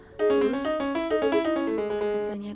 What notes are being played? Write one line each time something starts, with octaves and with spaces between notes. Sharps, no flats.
D#4 G#4
C#4
C4
C#4
D#4
C#4
E4
D#4 A4
C#4 A4
E4 G#4
D#4 E4
C#4
A3
G#3
G#3
G#3